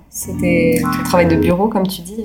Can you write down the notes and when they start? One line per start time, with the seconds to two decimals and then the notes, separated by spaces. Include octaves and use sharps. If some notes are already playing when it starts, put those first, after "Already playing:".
0.22 F#2 C3 F3 A#3 C#4
0.34 F3 A3 A#3 D4
0.47 G#3 B3 A#4 D5 F5
0.82 G5 A5 C6 C#6 E6 F#6
1.12 F2 G3 C#4 A4 G6 A#6
1.30 G2 B2 B3 G#4 A#5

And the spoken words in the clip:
C'était ton travail de bureau, comme tu dis.